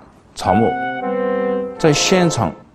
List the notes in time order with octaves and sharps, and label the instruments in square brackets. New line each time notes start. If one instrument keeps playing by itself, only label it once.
[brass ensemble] C3 F#5
G3 B3 C4
A#1 F2 G#2 F3 A4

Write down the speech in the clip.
曹某在现场